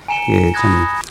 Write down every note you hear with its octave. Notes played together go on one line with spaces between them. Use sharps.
G#5 A#5 C#7 E7 F7 G7
B5 D#6 F#6 G#6 A#6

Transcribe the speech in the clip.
예, 참